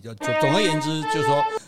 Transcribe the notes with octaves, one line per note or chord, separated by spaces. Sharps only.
D#4
A4